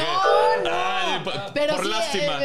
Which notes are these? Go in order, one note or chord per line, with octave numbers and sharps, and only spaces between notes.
A4 B4 D5 E5 E6 F#6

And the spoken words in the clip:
No, no. Por, pero por sí, lástima.